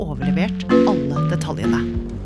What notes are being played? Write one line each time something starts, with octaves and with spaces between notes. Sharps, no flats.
F#3
A#3 C#4 F4 B4
D#3
A#3 F4